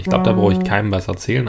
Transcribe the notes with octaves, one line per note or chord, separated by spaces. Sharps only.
F#3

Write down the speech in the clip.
Ich glaube, da brauche ich keinem was erzählen.